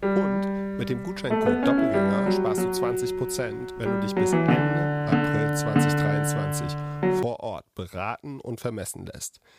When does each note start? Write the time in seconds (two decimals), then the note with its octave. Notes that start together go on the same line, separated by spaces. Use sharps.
0.02 G3
1.30 A3
1.46 B3
1.63 C#4
1.78 E4
1.94 G3
2.26 F#3
2.58 F#3
3.85 G3
4.17 F#3
4.33 E3
4.48 D3
5.12 D3
5.76 D3
7.03 F#3